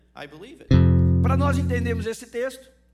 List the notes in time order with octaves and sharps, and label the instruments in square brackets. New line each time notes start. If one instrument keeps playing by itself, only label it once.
[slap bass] F2 C3